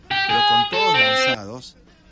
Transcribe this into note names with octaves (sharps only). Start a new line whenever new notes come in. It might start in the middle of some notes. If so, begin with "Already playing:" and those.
G4
G#4
A4
C4